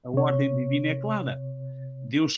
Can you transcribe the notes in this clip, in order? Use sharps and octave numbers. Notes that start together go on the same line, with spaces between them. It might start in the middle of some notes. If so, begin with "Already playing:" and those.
C3 C#5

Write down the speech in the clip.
a ordem divina é clara. Deus